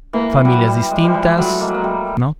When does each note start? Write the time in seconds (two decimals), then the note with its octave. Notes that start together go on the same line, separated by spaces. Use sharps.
0.13 E3 A#3
0.45 F#3 G3
0.68 G3
0.91 G#3
1.04 F3 G3
1.14 G#3
1.37 F#3 G3 A3
1.61 G#3 A#3
1.68 F#3
1.74 A#3
1.84 G3 A3